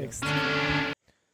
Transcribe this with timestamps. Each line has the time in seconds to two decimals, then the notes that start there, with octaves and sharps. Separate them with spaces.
0.23 D3 C#4 D4